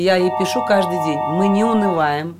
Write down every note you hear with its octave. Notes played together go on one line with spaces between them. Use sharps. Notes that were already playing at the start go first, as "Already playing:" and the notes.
D#5 F#5 A5 A#5 D6